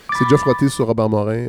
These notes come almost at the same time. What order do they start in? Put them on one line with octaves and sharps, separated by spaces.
D6 A6 B5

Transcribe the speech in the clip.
C'est déjà frotté sur Robert Morin.